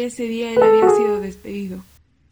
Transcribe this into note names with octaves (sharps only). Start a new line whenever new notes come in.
B4
A4
F#4
G#4